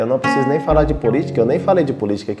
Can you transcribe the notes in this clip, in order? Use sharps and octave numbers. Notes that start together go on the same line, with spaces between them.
A#3 C#4
A1 D#3
F#2 C#3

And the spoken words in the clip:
Eu não preciso nem falar de política, eu nem falei de política aqui,